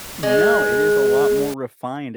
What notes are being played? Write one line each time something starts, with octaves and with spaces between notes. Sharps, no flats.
G#3